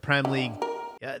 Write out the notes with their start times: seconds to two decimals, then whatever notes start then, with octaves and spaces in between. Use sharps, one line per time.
0.25 D3
0.62 A#4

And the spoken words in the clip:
Prem League, uh,